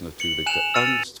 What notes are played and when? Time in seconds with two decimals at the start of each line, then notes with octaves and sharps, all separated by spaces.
0.20 C#7 F#7
0.46 G#5 F#6 E7 F7
0.74 E6 F6 A6 C#7 D#7 F7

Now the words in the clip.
natuurlijk de angst